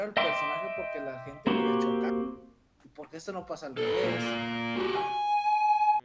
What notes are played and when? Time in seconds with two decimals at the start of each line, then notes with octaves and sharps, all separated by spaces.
0.17 D#5 E5 G5 C6 D6
1.47 A#3 C4 F#4 G4
3.77 A4 B4
4.03 A#3 F4
4.76 F#4 G4
4.96 G#5